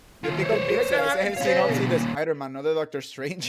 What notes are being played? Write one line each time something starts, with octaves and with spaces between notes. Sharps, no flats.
D#3 F4
C5 C#5
F5
C#5 F5
B2 D3
D#2 A#2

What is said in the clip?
Yo estoy con quieres Pixel. Ese es el sinopsis de Spider-Man, no de Doctor Strange.